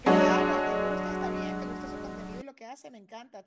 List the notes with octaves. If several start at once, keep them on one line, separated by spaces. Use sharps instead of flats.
F#3 G#3 D4 F#4 G#4 C#5